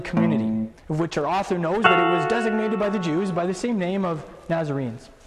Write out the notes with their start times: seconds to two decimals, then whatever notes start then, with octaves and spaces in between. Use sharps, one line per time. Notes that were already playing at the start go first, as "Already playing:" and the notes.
0.17 A2
1.84 F#4 A4 F5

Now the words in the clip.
community, of which our author knows that it was designated by the Jews by the same name of Nazarenes.